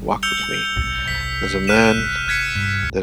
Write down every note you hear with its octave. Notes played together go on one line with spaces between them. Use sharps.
E6 G6 C#7 F7 G7
B6
F6 F#6 B6 D#7 E7
F#6 G#6 B6 C#7